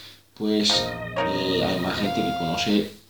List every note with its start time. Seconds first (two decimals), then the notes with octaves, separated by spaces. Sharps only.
0.70 A#1 E2 F3 D#4 A#4 D#5
1.16 F2 B2 D#4 A#4 C#5
2.04 F5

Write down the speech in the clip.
Pues eh, hay más gente que conoce